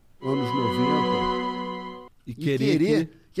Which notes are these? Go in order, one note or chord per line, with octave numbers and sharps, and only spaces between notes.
F#3 B3 B5 C6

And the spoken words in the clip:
anos 90 E e querer querer, que- que...